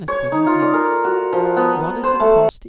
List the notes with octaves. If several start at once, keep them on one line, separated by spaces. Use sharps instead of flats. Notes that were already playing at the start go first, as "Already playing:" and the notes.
C#5
D#4
F4
D5
A#4
F#4
F3
B3
C5
A3